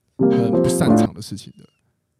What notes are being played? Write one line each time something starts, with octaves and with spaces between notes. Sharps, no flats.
C3 G3 A#3
F3 C4 G4 C5
A2 A3 D4 F4